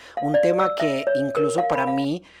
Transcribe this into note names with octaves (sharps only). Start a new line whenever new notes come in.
F5
D5
E6
E5
C#5
A#4
F5
B5
F5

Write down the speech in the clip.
un tema que incluso para mí